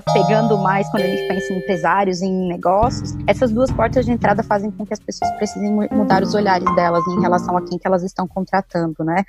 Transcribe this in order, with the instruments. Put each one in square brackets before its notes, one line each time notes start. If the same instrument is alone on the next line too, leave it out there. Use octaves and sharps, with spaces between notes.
[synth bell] D#3 D5 D#5 F5 G#5
G4 C5 A6
[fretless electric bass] B1 G#2 D3
G#1 D#2 A#2 C#3
C#3 F#3
[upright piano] F5
C4
A#1
C6
A#1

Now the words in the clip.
pegando mais quando a gente pensa em empresários, em negócios. Essas duas portas de entrada fazem com que as pessoas precisem mudar os olhares delas em relação a quem que elas estão contratando, né?